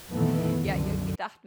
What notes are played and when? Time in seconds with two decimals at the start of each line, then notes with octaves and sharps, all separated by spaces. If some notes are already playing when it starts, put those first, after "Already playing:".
0.12 F2 A#2 D#3 E3 A3 B3
0.62 C2 F#2 D3